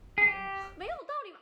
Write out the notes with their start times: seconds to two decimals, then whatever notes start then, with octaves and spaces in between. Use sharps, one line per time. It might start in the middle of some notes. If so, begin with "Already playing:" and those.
0.18 G#4
0.26 G4